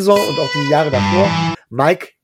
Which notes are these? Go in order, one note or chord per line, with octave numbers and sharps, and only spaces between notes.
B4
G2
E3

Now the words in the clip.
Saison und auch die Jahre davor Mike